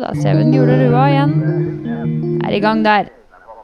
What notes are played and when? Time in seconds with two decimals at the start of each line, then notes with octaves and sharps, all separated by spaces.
0.14 D3
0.33 D#4
0.52 G4
0.71 G#3
0.90 D3
1.09 D#4
1.28 D#3
1.48 F4
1.66 D#3
1.85 A#3
2.04 D#3
2.23 F4
2.42 G3
2.62 D#4